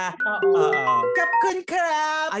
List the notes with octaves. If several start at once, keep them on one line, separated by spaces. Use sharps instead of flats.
F#6
G4
A4
B6
C6
B4
A#6
A#5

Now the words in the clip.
Oo. Capcom Crab!